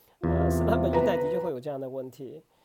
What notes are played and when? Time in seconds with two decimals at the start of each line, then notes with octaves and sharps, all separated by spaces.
0.24 E2 C3 F4
0.93 B4 A#5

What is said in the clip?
呃，Slab 一代的确会有这样的问题，